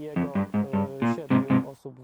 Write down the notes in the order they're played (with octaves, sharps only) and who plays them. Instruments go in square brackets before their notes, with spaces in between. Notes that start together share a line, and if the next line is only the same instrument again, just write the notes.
[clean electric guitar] F2
G2
G#2
G2
A#2
G#2 C3
G#2 C3